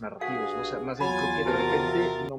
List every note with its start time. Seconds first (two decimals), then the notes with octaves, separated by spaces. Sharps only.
0.21 G2 F#4 G#4 F5
1.01 E2 F#3 F4 G#5 B5 A6
1.46 C3 F#4 G4 A#4 C5 A5